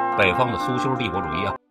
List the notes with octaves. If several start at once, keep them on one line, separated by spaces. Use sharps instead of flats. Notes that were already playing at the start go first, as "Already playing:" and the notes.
Already playing: A#2 F3 C4
A#3
C4
D4
G4
F4
G4
C5
C3 F3 A#4